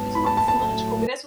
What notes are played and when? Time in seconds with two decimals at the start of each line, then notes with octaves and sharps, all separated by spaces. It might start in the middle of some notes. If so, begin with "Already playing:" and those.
Already playing: G#2 F#3 B3 A5
0.15 B5
0.26 A5
0.37 A5
0.48 A5
0.58 A2 F#3 A3